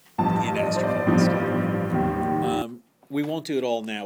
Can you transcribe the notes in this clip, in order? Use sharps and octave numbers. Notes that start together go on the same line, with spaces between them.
A1 G2 F3 A5
D#5
D5
C5
D5
A1 G2 F3
D#2 D#3 G3